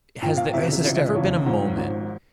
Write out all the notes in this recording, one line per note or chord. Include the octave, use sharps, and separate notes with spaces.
A#1 A#2 F3 G5
F5
E1 E2 C3 E3 E5
C#2 C#3 E3
F1 E2 C#3 F3 C#5
A#1 G#2 F3
G#1 G#2 F3